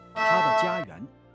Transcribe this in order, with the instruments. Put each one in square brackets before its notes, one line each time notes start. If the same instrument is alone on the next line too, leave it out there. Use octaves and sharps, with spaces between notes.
[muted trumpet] A3 [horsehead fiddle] E5